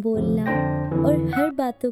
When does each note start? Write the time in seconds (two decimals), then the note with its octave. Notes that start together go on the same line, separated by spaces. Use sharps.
0.14 G1 D2 C3 F3
0.46 F2 D3 D4 C5 G5 A#6
0.91 F2 D3 E3
1.33 F#5 E6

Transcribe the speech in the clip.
बोलना और हर बातों